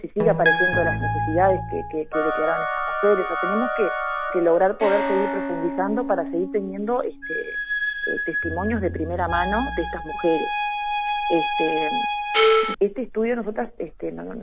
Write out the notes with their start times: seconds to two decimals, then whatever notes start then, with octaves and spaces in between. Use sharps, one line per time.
0.20 E3
0.46 G#5
0.73 A1
2.13 D5 D#5 F#5 C#6 F6
4.81 C#4 C#5 A5 A#5
7.23 G#6
8.43 F2
9.27 A#1 G#5
10.10 G#5
12.35 A4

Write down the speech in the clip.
si sigue apareciendo las necesidades que, que, declararon estas mujeres. O sea, tenemos que, que, lograr poder seguir profundizando para seguir teniendo este, eh, testimonios de primera mano de estas mujeres. Este, este estudio nosotras este,